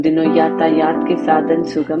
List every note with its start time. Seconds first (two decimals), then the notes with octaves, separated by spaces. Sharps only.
0.24 G3 B3
0.71 C4 E4
0.95 B3 D4
1.29 G3 B3
1.64 C3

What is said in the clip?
दिनों यातायात के साधन सुगम